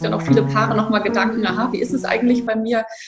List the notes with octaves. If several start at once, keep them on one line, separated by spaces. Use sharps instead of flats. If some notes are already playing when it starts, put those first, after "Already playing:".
Already playing: E3
C#3
A3
A#3
F#3
F#3
A#3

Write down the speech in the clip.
dann auch viele Paare nochmal Gedanken, aha, wie ist es eigentlich bei mir?